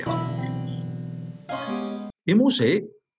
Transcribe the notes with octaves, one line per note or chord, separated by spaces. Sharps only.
B2 D3 E3 F#3 E4 D#5 E5 B5
C4
C#4 D#4 F5 G#5 C6
G#3 B3 G4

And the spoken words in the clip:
acque del Nilo. E Mosè